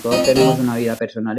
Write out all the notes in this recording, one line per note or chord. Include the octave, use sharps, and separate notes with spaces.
F2 D#4
C#4
C3 D#3 A#3